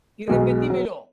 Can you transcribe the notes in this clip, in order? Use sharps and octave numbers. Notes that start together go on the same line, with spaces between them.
B1 B2 G#3
F#3